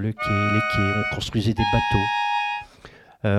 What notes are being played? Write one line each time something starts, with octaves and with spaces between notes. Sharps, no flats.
D#5 F#5
G#5 A#5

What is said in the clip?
le quai, les quais. On construisait des bateaux. Euh,